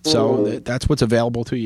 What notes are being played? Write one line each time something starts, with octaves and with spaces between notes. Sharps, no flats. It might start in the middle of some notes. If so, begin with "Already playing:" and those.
D#3
C#3
C3
G#2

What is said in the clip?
So that, that's what's available to you.